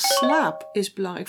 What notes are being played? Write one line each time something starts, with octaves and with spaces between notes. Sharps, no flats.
G5
C#5
C#6
D#5
G5